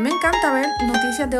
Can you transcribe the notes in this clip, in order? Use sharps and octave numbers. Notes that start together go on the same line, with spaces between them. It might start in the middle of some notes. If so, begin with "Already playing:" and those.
Already playing: D#4
C#6
G#4 A#5
G#5
G#4
G5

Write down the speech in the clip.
me encanta ver noticias de